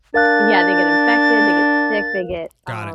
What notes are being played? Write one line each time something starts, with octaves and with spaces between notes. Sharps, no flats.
D4 A#4 F5 F#6 A6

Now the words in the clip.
yeah, they get infected, they get sick, they get Got it.